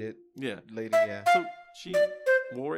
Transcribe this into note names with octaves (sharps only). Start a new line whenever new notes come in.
E5
F5
D5
C5